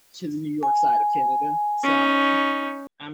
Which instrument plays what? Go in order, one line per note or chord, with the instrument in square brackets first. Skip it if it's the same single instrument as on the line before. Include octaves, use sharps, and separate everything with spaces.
[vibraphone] G#5
[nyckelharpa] C#4 D#4